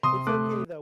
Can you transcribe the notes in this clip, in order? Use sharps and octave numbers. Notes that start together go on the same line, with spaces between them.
C3 C6 D#6
A3 D6 F#6